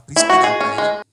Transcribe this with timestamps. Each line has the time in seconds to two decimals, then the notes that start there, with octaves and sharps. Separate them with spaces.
0.16 E4
0.30 F#4
0.43 G#3 G#4
0.60 C#4
0.78 G#3